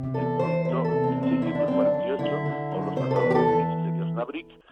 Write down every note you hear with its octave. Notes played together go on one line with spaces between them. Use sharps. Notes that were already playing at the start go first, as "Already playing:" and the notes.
Already playing: C3
E2 A4
E3 C5
E2 B4
A4
C3
C4
E2
C4
D3 E4
D4
F#2 C4
D4
F#2
D3 E4
D3
F#2
C3 C5
A4
B4
E2
G4
A4
E3